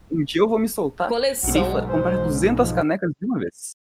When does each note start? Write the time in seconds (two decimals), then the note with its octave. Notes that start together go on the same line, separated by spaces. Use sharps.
1.43 B1 G#2 F#5
1.89 C5
2.60 F3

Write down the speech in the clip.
Um dia eu vou me soltar. Coleção. fa- comprar 200 canecas de uma vez.